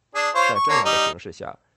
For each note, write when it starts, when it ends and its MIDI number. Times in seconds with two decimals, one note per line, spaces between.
0.15 0.29 62
0.15 0.29 68
0.35 0.50 65
0.35 0.50 72
0.35 0.50 73
0.55 0.67 85
0.69 0.80 50
0.69 0.80 58
0.69 0.80 73
0.85 1.07 55
0.85 1.07 63